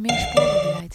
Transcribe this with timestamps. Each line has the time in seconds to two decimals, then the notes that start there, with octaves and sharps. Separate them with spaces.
0.09 F5
0.37 D5